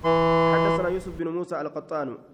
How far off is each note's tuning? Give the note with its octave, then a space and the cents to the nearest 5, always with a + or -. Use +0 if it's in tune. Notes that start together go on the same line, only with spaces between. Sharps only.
E3 +0 C6 -30